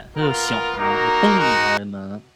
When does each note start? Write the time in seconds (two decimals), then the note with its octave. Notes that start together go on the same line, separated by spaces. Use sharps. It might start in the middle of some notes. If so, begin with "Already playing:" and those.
0.16 B3 F4 A#4
0.46 A#4
0.76 A#3 D#4 F#4 A#4
1.37 G#3 D#4 F#4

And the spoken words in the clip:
他就醒了，就嘣一下这门